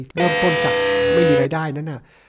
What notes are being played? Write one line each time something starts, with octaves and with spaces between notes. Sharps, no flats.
B4 F5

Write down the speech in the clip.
เริ่มต้นจากไม่มีไรายได้นั้นน่ะ